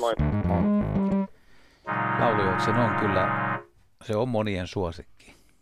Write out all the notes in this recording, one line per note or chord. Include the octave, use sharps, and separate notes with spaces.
D2
G#2
F2
G#3
G#1
G3
G3
A#2 C#3 F#3 G#3 D#4 F4